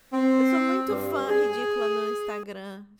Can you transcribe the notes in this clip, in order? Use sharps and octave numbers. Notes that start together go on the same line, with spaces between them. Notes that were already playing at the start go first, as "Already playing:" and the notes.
C4
G2
G#4